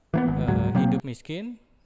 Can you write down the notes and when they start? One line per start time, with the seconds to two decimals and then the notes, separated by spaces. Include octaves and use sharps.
0.14 E3 A#3 B3
0.28 G#1
0.48 C#2 G#2 F#3
0.75 B2 F#3 A#3 C4